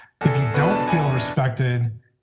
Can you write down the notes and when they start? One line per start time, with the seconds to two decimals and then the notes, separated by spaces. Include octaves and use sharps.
0.21 E2 A4
0.37 A4
0.54 B2 B3 D4 B4
0.71 A5
0.87 E2 G#5
1.21 D4